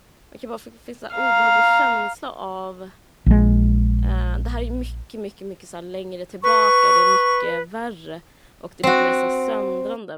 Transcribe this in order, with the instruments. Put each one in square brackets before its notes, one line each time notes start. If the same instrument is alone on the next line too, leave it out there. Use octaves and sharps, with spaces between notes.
[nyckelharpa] F5 A#5
[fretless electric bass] A#1 G#3
[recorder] B4 [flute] C#6
[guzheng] C4 F#4